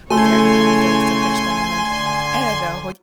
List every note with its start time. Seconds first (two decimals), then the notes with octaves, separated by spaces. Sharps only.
0.10 C#3 A3 E4 C#5 G#5 C6
1.84 D3